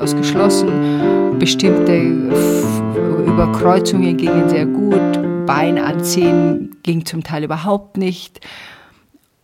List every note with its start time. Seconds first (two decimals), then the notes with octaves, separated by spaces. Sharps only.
0.02 D3
0.34 G3 D4 F4
0.68 D3
1.00 G3 D4 F4
1.32 C3
1.64 F3 A3 D4
1.98 C3
2.30 F3 A3 D4
2.63 A2
2.95 F3 A3
3.27 A2
3.60 F3 A3
3.93 C3
4.26 F3 D4 F4
4.59 C3
4.91 F3 D4 F4
5.23 F3
5.56 D4 F4
5.89 F3
6.21 D4 F4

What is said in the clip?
ausgeschlossen. Bestimmte Überkreuzungen gingen sehr gut, Bein anziehen ging zum Teil überhaupt nicht.